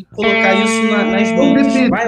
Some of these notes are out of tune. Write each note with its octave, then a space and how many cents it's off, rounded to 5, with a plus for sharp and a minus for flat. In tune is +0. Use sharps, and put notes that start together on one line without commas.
A3 +40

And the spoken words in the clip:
e colocar isso na, nas não mídias. Vai